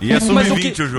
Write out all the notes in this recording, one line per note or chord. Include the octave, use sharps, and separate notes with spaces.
A3
A3
G3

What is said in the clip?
E é mas o sub-20 que, o jogo.